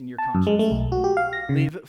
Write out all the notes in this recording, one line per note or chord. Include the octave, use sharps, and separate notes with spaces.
A5
F#2
G#3
A3
B1
F#4
G4
F5
A#6
C#3